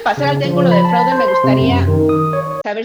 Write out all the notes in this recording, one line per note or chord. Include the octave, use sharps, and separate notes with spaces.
C#3
F3
B5
A5
C5
C6
C3
F#2
D#3
D#6
C#5